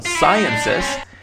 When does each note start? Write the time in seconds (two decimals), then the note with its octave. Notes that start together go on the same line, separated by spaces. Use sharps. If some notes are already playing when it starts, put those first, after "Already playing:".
0.05 F4
0.15 E4
0.24 D#4
0.46 D4
0.68 C#4
0.80 C4